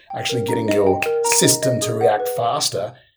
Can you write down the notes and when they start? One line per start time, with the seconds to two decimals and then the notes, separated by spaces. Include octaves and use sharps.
0.10 G5
0.29 A#4
0.48 A#5
0.68 D#5
0.87 G5
1.06 A#4
1.25 A#5
1.44 D#5
1.63 D#5
1.82 G#4
2.01 F#5
2.20 B4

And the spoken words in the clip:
actually getting your system to react faster